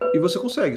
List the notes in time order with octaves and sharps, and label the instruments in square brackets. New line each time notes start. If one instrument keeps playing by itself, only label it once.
[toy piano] B4